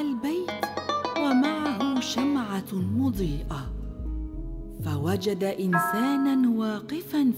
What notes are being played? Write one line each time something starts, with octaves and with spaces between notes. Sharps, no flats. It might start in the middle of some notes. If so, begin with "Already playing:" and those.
G#3
G#5
D#5
D5
B4
E4
F#5
G#3
G3
C#4
D#4
F#3
G2
F#1
G#1
A1
E1
G2
G2
F5 A#5 C6 E6 G#6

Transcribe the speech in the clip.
البيت ومعه شمعة مضيئة فوجد إنسانا واقفا